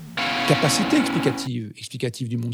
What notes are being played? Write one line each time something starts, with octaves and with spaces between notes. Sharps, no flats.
B3 C#4 E4 C#5 F5